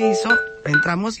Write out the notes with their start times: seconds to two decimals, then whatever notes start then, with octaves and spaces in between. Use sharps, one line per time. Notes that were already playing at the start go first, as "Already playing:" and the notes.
Already playing: A4 C#5 E5 G5
0.30 F#6
0.74 F#6